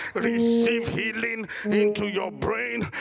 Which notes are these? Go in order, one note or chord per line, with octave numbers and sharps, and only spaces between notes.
A#3
G#3